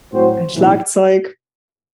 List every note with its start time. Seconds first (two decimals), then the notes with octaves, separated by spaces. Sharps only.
0.12 A2 F#3 C4 F#4 C5
0.54 B1 A2 E3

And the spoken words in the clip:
ein Schlagzeug